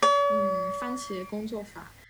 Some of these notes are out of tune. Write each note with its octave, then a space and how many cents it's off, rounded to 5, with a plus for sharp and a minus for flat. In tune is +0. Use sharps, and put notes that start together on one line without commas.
C#5 +45